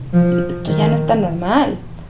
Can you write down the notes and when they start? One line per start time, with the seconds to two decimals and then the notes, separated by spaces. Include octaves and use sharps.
0.13 F3
0.67 D#3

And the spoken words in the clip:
esto ya no está normal,